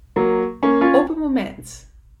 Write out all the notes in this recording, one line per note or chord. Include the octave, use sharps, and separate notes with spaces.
F#3 A#3
A#3 C#4
C#4 F4